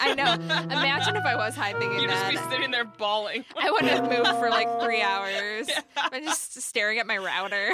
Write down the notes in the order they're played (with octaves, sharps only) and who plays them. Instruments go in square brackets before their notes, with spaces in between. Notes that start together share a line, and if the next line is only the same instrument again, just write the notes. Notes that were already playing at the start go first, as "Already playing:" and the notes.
[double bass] E3 F3
[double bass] A2 [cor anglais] F#5
[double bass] B2 D3 [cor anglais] A#4
[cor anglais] E4
[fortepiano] C3 B3 [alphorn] A#3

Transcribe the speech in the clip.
I know. Imagine if I was high thinking You'd just be sitting there bawling. I wouldn't have moved for like three hours. I'm just staring at my router.